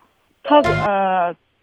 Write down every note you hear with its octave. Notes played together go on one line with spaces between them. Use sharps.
C#5 E5 F5
A1 G#2 D#3 F4 F5